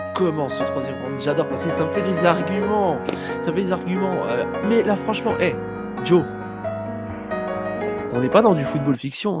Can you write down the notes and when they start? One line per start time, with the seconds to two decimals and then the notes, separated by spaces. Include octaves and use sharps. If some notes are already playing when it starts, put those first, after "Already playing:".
Already playing: F#2 D#5
0.16 G#3
0.38 C#3
0.50 D#5
0.60 F#2 C#5
0.83 F#2
1.05 G#3
1.27 C#3 B4
1.50 F#2
1.61 B4
1.69 F#2 C#5
1.77 B4
1.94 G#3 D#5
2.17 C#3 D#5
2.40 F#2 B4
2.55 G#4
2.62 E2 A#4
2.83 F#3
3.07 C#3
3.29 B3 A#4
3.51 E2
3.73 F#3
3.95 C#3 G#4
4.12 A#4
4.18 B3
4.29 A#4
4.41 E2
4.54 C#5
4.63 F#3 B4
4.85 C#3
5.07 B3
5.30 G#1 A#4
5.52 F#3
5.75 G#2
5.97 A#3 F#4
6.20 G#1
6.41 F#3
6.64 G#2 E5
6.86 A#3
7.09 G#1
7.31 F#3 D#5
7.48 C#5
7.54 G#2
7.65 D#5
7.76 A#3
7.81 G#4
7.98 A#1 G#4
8.15 B4
8.21 G#3
8.32 C#5
8.43 A#2
8.49 E5
8.65 A#1 E5